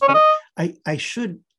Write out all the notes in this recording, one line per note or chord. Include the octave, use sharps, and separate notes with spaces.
C#5
C#4
D#5